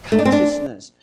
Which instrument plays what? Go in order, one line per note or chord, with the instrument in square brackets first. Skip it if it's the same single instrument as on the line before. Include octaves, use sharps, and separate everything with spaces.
[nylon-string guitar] A3
D4
C4
D4